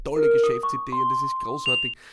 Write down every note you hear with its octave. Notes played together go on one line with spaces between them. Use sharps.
A#4
D#6
C#6
C6
F7